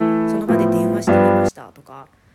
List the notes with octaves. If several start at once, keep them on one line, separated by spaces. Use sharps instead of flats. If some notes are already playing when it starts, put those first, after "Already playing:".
Already playing: E3 A3 E4 A4
A2 F3 B3
G2 F3 B3 D4 G4